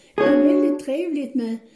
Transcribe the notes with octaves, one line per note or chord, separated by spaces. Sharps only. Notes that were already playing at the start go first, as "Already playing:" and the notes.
D4 F#4 G#4 C#5